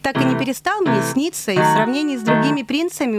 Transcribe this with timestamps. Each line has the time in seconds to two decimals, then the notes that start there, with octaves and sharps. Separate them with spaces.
0.15 C3 E3 A3
0.86 C3 E3 A3
1.56 D#3 F#3 A3 F#4
2.27 D#3 F#3 A3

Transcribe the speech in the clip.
так и не перестал мне сниться, и в сравнении с другими принцами